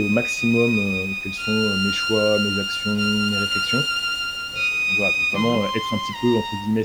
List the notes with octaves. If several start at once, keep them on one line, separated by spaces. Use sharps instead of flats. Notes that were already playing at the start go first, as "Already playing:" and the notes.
Already playing: D#6
F6
F6
D#6
C6
A#5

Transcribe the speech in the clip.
au maximum euh, quels sont mes choix, mes actions, mes réflexions. Euh, donc voilà, donc vraiment être un petit peu entre guillemets